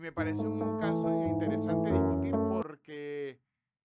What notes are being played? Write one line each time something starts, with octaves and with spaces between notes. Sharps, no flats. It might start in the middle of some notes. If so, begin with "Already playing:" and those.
G#2
A3
A3
E3
E3
G#2
A3
E3
F#2
F#2
A3